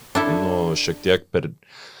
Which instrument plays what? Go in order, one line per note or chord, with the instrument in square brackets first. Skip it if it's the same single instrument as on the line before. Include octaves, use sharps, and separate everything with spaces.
[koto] D4 E4 A4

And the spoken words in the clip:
nu, šiek tiek per